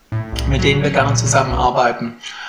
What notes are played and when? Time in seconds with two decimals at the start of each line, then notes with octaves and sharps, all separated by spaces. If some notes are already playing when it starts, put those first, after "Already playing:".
0.12 A2
0.32 C2
0.59 F#3
0.84 C#4
1.00 A#2
1.26 C#3
1.51 B1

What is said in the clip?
mit denen wir gerne zusammenarbeiten.